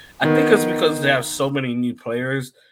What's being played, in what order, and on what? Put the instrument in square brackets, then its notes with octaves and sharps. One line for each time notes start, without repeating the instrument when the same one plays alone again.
[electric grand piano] D#3 B3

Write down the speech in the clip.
I think it's because they have so many new players,